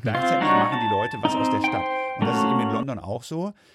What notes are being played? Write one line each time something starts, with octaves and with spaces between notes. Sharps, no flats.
C4 F4
G3 D4 D#4 F#4 C#5
A5
C4 D#4
C5 G5
A3 A#3 C#4 F#4